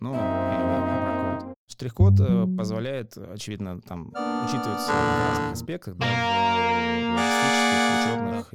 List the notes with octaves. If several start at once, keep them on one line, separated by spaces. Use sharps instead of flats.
F#2 A#3 C4 D#4 E5
G2
F#3
A#3 B3 D4 D5 F6
E2 A#2 D3
A#3 A#4
G#4 D5 F#5